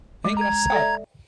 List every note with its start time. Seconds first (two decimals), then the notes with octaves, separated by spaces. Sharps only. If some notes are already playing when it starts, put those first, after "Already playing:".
0.25 G#3
0.37 A#5 G#6
0.72 A4 D5 E5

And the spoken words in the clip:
É engraçado.